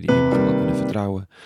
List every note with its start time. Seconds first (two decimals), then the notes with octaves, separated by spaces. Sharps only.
0.08 C3 B4
0.32 D#3 G3 A#3